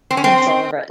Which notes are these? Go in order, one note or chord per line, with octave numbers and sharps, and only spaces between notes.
C4
C#4
C4